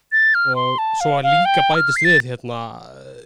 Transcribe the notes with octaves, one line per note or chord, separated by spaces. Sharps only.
A6
F6
C6
A5
F5
F5
G5
F6
C7
A6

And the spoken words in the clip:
og svo að líka bætist við hérna